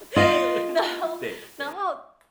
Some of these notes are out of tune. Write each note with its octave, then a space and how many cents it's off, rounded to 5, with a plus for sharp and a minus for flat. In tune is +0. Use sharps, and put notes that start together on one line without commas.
F4 +0 D#5 +0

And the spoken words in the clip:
然后 对，然后。